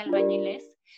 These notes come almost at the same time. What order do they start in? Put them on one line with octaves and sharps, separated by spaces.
D4 F4 D5 G4 A#4